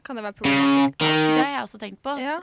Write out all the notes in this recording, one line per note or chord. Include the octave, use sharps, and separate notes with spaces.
C#3
D#3